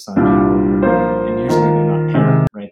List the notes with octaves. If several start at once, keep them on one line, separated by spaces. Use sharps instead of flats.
C2 A#2 G3 D4 F4
F3 A#3 F4 C5
D#3 A#3 F4 A#4
C3 D#3 G#3